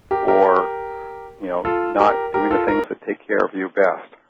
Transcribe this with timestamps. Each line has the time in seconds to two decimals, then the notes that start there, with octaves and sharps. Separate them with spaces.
0.11 G4 A#4
0.28 G4 A#4
1.65 F4 A4
1.99 G4 A#4
2.34 G4 A#4
2.51 F4 A4
2.68 A#4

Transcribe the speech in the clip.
for, you know, not doing the things that take care of you best.